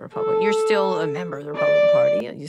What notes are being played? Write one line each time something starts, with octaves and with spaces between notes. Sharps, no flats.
A4
D5